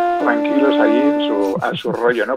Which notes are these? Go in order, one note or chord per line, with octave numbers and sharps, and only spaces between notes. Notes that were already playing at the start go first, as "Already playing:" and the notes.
Already playing: F4
D4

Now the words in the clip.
tranquilos allí en su, a su rollo, ¿no?